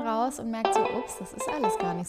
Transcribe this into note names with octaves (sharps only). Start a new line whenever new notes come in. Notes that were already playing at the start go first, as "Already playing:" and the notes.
Already playing: D4
G4
A4
B4
C5
B4
A4
G4